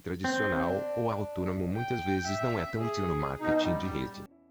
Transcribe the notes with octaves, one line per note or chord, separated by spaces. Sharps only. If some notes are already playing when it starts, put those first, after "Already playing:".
C4
D4
G5
E5
G#4
B2 D#4
G3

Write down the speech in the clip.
tradicional ou autônomo muitas vezes não é tão útil no marketing de rede.